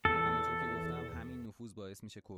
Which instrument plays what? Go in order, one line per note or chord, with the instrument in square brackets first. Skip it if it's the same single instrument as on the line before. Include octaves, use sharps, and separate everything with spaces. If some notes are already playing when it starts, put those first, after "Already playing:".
[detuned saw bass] E2 [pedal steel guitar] A4